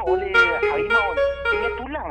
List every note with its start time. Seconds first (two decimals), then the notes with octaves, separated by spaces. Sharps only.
0.07 F#4
0.34 A#4
0.62 G#4
0.90 A#4
1.17 C#5
1.45 A#4
1.53 G#4
1.61 A#4